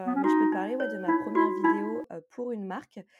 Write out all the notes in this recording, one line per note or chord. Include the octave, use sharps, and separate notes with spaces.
B3
C#4
D#4 F#4
D#4
C#5
D#4 E4
E4 F#4
D#4 E4